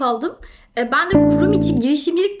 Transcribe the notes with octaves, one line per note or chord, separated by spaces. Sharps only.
A1 D4